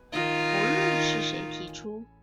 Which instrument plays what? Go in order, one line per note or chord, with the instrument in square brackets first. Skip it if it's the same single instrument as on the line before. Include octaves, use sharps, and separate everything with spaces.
[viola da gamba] D#3 D#4 F4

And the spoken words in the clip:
不论是谁提出，